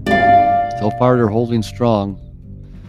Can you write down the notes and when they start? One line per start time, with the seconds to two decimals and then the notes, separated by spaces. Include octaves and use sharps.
0.06 D5 F5